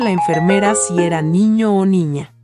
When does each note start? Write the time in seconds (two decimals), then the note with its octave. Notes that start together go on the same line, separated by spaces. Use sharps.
0.01 A#5
0.18 G#5
0.33 F5
0.50 C5
0.66 G#4
0.98 D#4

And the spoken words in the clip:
la enfermera si era niño o niña.